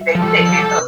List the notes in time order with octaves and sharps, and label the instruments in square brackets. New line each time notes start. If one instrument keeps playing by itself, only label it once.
[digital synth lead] F3 [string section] A4
[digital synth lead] G3
F3
F3
G3